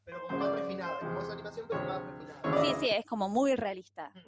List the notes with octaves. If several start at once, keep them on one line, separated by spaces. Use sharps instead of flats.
C5
F#2 C#3 F3 G#3 C5
D5
D5
C5
E2 C3 F3 G#3
D2 C3 F3 G#3 C#5
D2 C#3 E3 G#3 C#5
D5
D#5
E5
D#5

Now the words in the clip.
Pero como más refinada. Como esa animación, pero más refinada. Sí, sí, es como muy realista.